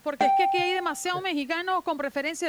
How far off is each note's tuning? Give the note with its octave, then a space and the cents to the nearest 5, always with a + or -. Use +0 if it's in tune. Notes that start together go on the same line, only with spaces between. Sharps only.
G5 +0